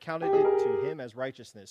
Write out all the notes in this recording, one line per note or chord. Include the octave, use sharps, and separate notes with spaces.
G4
G#4
A#4